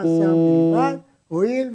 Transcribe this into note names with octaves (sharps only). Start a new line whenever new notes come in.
E3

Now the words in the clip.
עשר בלבד, הואיל